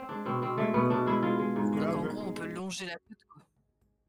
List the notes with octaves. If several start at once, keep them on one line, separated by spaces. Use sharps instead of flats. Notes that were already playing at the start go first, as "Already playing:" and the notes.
Already playing: C4
G#3 D4
B2 C4
B2 C4
G#3 A3
B2 B3
B2 D4
G#3 E4
G#3 F4
G#3
G#2
G#3
G#3
G#2
G#3
G#3